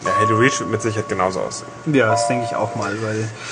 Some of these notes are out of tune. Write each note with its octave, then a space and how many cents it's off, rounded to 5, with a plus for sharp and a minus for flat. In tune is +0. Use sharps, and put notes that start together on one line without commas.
D5 -20 C#6 +10
D5 +0 F5 +0 B5 +0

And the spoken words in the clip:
Ja, Halo Reach wird mit Sicherheit genauso aussehen. Ja, das denke ich auch mal, weil.